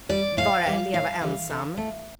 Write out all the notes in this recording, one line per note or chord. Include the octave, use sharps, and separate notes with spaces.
G3 D5
A2 F5
E3 G3
A2 F5
E3 G3
D3
A3